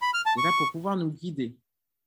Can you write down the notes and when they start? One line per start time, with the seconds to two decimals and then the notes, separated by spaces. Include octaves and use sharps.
0.02 B5
0.14 F6
0.26 A5
0.38 C#6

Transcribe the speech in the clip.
il est là pour pouvoir nous guider.